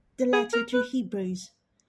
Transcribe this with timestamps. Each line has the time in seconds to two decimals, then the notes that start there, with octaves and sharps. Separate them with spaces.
0.33 G#4
0.53 A#4
0.73 B4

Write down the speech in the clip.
the letter to Hebrews